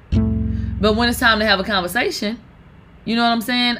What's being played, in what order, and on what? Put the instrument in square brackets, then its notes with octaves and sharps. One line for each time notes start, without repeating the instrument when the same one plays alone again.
[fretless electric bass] C2 F2 A2 A3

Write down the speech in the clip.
But when it's time to have a conversation, you know what I'm saying?